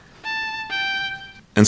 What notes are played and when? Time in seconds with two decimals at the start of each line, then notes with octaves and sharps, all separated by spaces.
0.25 A5
0.70 G5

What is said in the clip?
And